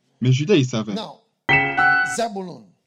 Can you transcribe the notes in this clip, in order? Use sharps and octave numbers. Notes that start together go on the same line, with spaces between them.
C#3 G5 B6 C#7 E7 G7
F#5 G5 E6 F#6